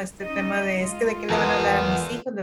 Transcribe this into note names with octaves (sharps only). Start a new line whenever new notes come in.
C#4 D#4 D#5
G#3 F4
E2 B3 A4 A#4